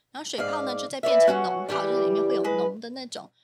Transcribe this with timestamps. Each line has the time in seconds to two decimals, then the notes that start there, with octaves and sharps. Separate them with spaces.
0.38 G#2 D5 F5
1.03 B4 C#5 D5 E5
1.27 F#3 C#4 F#4
1.68 E3 G3 G4 D5
2.44 G#3 B4